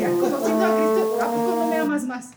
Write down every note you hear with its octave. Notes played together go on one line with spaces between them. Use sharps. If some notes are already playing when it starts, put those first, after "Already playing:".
Already playing: F3
A3
A#3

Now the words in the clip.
ya conociendo a Cristo, ¿a poco no me amas más?